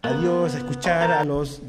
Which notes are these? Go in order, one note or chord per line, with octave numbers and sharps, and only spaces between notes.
A#3 B3
F3 F4
A4 A#4 F5 A5 A#5 G6